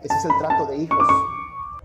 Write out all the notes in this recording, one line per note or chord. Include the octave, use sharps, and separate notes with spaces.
A5
B5
A5
C#6
D6
C#6